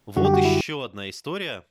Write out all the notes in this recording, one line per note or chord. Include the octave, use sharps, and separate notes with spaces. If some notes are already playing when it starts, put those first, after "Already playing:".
F#2 D3 G3 F#4
G4
F#4
E4